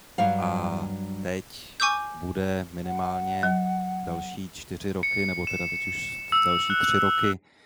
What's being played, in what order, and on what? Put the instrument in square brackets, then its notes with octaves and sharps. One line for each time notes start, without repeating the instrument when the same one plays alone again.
[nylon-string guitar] G2 F#3 G3 F5
[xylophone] G#5 C#6 D6 E6 G6
[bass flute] F#5
[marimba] F#3
[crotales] C#7
E7
E6
F#6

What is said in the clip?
a teď bude minimálně další čtyři roky, nebo teda teď už další tři roky